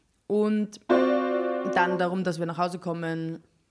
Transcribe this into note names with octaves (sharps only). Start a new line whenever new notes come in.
C4 F4 F#4 C5 D5